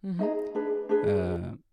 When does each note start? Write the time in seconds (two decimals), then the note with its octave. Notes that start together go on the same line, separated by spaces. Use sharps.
0.19 D#4 G#4 D#5 A#5
0.55 D4 G#4 B4
0.89 D4 G#4 B4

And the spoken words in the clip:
Mhm. Eh,